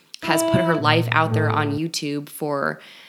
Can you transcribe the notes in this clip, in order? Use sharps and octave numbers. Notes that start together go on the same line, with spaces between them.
E4
A#2
A2